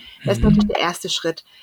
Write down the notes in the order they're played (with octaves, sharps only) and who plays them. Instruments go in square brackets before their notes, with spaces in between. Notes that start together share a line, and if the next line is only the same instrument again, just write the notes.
[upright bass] G#3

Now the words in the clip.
Das ist mhm. natürlich der erste Schritt.